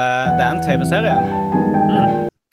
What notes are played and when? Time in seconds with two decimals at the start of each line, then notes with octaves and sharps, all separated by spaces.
0.25 E2 F#5
0.68 C3 E3
1.10 G2 G5
1.31 A5
1.52 D#3 G#3 B3 G#5
1.74 G5
1.94 A#2 G5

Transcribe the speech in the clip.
Eh, det er en TV-serie. Mm.